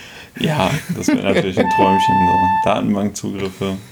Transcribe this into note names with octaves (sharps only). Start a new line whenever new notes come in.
A5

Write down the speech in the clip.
ja, das wäre natürlich ein Träumchen. So. Datenbankzugriffe.